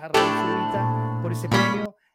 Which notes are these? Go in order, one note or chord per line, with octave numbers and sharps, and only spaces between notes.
A2 A3 C4 D4 G4 A4
A#2
A#2 G3 G#3 C#4 B5 B6